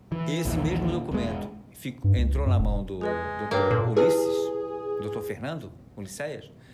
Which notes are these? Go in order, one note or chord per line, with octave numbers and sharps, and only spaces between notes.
E3
A#1 D#2 E3
E1 G#3
G2
C#2
F#2
E1
G#3 G#4 B4 D#5
G2 A#3 G4 C#5 G5
A#2 A4 A5
E4 G4 G#4 B4